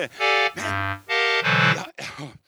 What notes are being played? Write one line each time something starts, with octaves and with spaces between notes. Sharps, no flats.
G4 A4 D5 F5 F#5 G#5
G2
G4 A#4 D#5 F5 F#5 A5
B2 D3 E3 F#3 B4 C5